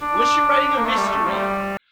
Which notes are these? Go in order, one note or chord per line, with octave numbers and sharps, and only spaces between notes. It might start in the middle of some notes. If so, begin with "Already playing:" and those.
Already playing: D4
A#3
A3
G3
A3
F3
G3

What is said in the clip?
Unless you're writing a mystery